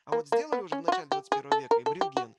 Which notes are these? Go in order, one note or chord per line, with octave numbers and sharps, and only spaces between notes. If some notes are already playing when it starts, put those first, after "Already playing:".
A#3
A#3
B3
C#4
F4
F#4
G4
G#4
A4
A#4
A4
G4
F#4